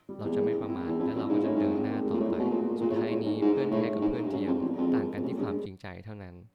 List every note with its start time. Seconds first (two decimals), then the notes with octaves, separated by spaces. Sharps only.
0.09 G3
0.24 E2 G#3
0.39 A#3 C4
0.54 C4 D4
0.69 D4 E4
0.88 E2
1.00 F2 D4 E4
1.15 F#2
1.25 E4
1.29 G#2 D#4 F4
1.43 A2 C#4 D#4
1.55 G#2 C4 D4
1.75 C4 D4
1.90 G#3 A#3
2.06 G3 A3
2.14 A#2
2.20 A2 G#3
2.29 A3
2.39 B2 G#3
2.50 A#2 B3
2.61 A#3
2.71 A3
2.81 A#2 G#3 A#3
2.90 A2
2.95 A#2
3.05 G#3
3.11 A2 G3
3.26 G#2
3.41 G#2 G#3
3.56 A3
3.65 G#2
3.70 A2 G#3
3.83 G3 A3
4.02 G#2
4.25 G2
4.32 F#2 G#3
4.47 F2 G3
4.62 E2 G3
4.78 F2 G#3
4.93 G#3 A#3
5.16 F2
5.23 F#2 G3 A3
5.38 G2 G#3